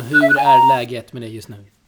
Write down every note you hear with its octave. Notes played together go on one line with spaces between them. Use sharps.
F#6
E5
F#6
G#5
A#5